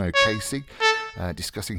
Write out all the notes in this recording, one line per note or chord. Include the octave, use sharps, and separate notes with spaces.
C#5
A4